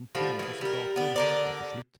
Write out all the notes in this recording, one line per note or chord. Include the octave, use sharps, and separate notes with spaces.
A2 F3 G3 F#4
E3 G#4
G3 A#4
B3 D4
D3 A#4 D5